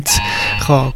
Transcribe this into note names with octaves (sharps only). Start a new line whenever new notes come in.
G#5 A#5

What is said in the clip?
bisschen kann